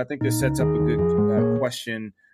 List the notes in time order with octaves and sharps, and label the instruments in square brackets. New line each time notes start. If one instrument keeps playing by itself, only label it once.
[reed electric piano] A#2 [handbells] D#4
[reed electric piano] C#2 C#3
[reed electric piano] D#2 D#3 [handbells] G#4
[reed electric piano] D#2 D#3
[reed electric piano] F2 F3 [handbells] G#4
[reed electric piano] G#2 G#3
[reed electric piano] A#2 A#3 [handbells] C#5